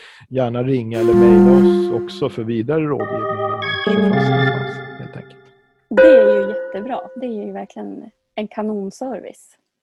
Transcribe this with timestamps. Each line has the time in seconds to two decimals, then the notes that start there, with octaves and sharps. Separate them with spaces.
0.96 F4
1.12 G3
3.00 G4 D#5
3.62 C#6 G#6
3.87 G3 A3 G#4
4.13 C3 G4 G#4 F5 A6
5.97 F4 C5